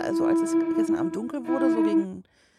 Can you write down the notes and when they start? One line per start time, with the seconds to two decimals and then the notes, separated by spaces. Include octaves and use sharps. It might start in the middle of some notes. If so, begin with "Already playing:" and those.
Already playing: E4
1.46 E4